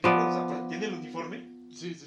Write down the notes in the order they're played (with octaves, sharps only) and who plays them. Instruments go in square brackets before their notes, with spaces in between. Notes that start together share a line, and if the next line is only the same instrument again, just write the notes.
[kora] F3 B3 D5